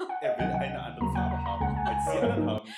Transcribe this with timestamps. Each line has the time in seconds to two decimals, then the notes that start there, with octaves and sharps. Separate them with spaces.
0.09 F#5
0.24 D#5
0.39 C#2 C3 D#3 F#3 F#5
0.54 F#5
1.00 D#2 C#3 F#3 A#3 A#5
1.15 F#5
1.31 A#5
1.46 A#5
1.61 C#2 C#3 G#3 F#5
1.76 G#5
1.91 G#5
2.07 C#5
2.22 G#2 F#3 A#3 A#4
2.37 D#4